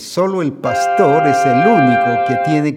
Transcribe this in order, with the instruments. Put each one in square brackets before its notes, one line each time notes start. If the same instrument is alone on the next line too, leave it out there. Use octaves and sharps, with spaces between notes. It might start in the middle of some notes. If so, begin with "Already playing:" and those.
[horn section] G4 C5 F5 G5